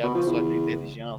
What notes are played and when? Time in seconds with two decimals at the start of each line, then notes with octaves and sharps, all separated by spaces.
0.03 B2
0.15 F3
0.27 E2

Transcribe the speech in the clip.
a pessoa acredita em religião,